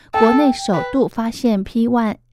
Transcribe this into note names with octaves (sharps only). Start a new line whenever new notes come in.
A4 G5
B4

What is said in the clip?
国内首度发现 P1。